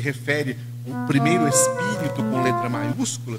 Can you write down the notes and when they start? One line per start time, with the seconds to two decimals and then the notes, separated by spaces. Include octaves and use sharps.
0.89 B3
1.15 A#3
1.51 C5
1.76 B4
1.94 F#3
2.18 A3
2.35 F4
2.72 D4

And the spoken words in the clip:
refere, o primeiro Espírito com letra maiúscula